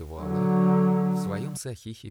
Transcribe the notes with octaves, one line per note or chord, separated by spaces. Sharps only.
D3 F#3